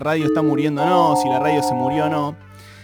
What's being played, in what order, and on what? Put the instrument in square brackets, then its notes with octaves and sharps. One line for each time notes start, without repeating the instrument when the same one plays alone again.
[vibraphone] D#4 A4
D4 C5 F#5 A5 A#5